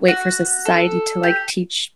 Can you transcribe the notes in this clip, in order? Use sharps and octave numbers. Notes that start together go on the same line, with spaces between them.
F#4
A4
G4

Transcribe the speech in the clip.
wait for society to like teach